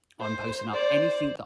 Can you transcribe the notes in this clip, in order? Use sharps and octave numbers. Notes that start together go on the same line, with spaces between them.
C5
C5 D5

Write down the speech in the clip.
I'm posting up anything that